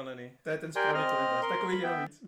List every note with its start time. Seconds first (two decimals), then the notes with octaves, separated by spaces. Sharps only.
0.76 G4 A#4 D5 G5 G#5 C6
0.95 C4 D#5 F6
1.42 A#4 C6
1.71 B5
1.84 B3 E5 G5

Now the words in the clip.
Leny. To je ten správný komentář, takových jenom víc.